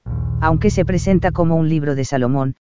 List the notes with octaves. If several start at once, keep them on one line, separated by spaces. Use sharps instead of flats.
A#1 D#2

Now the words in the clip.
Aunque se presenta como un libro de Salomón,